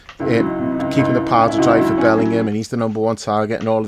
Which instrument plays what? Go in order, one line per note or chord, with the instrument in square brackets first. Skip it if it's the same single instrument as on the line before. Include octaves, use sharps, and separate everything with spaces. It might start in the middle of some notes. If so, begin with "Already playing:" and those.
[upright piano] C#2 [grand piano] E4
[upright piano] F#3
[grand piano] D#4
[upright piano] C3
[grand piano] D#4
[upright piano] C#2
[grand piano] D#4
[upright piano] C#2 [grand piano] E4
[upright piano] C#2 [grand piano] D#4
[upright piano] C#4
[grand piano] E4
[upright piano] C#2 [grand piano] D#4 F#4
[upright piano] F#3 [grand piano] E4
[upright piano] C#4
F#3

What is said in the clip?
uh, keeping the powder dry for Bellingham and he's the number one target and all of